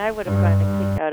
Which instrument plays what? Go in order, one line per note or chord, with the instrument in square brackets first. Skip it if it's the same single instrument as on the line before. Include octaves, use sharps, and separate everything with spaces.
[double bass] G2
G2